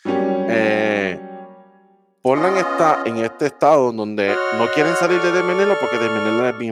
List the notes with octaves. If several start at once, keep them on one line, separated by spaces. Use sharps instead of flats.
F#3 G3 A#3 C#4 G4
B3 C#4 F4 D#5
F#4 C#5 D#5 F#5 C6 F6
A4 D5 C#6 F6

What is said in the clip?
Eh, Portland está en este estado donde no quieren salir de Lillard porque Lillard es bien